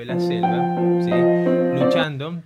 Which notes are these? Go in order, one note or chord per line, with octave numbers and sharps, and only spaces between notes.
F3
F3 G5
F3
F3 D#5
C4
C4 D5